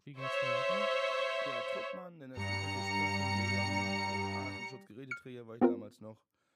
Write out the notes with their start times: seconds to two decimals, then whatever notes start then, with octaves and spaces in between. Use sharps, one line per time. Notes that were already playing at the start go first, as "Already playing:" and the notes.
0.20 C5 C#5 E5
2.37 G2 G3 A#5 C#7
5.11 F6 C#7
5.61 B3 C4 F4 A#4